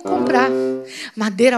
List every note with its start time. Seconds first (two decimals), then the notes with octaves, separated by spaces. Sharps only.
0.05 G2
0.15 B2
0.25 C3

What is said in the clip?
comprar. Madeira